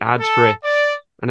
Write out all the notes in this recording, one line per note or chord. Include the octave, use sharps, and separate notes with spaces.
A4
D5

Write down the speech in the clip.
ads for it, and